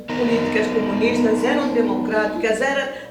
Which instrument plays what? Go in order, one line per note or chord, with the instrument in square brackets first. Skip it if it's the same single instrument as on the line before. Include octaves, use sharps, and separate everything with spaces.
[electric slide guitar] B3 D#4 A#4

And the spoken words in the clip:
políticas comunistas, eram democráticas, era